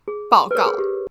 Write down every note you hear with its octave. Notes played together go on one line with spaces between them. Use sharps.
G#4
B4
A#4 C#5
G#4
G4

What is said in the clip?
报告。